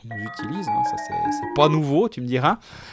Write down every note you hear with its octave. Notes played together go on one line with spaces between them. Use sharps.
F5
D#6
D#4
A5
G#5
D5
E5
G#5
D4
F4
F#4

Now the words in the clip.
On nous utilise, hein, ça c'est c'est pas nouveau, tu me diras.